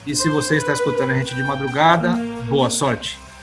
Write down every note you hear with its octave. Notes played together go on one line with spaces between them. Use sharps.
C5
B4
G5
A#3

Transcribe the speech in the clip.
E se você está escutando a gente de madrugada, boa sorte.